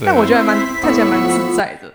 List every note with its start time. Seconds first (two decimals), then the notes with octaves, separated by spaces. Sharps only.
0.16 C4 E4
0.49 B6
0.83 A2 B3 B5 C#6 E6
1.22 F3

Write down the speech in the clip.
但我觉得还蛮看起来蛮自在的。